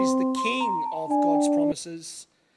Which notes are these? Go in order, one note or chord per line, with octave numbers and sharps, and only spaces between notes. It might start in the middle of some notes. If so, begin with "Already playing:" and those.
Already playing: C4 C6
C6
A#5
A5
D4 G#5
G5